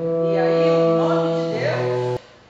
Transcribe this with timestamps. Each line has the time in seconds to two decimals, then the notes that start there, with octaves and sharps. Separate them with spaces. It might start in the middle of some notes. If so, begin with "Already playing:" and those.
Already playing: E3
1.52 B2